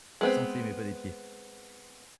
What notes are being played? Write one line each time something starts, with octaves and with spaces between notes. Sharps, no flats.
G#3 B3 C4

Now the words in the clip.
santé, mais pas des pieds.